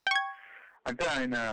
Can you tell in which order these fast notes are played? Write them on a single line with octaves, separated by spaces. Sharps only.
G5 C#6 G#6